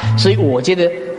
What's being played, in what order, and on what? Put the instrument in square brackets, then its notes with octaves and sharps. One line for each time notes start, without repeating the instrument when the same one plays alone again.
[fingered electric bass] A2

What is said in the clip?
所以我觉得